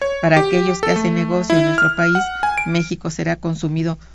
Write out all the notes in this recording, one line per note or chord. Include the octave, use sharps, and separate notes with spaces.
C#5
G4
A4
A3
E4
F6
F#5
G#5
D7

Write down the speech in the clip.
para aquellos que hacen negocio en nuestro país, México será consumido